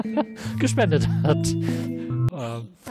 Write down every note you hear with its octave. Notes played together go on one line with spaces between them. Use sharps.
A3
A2
E3
E4
B3
B2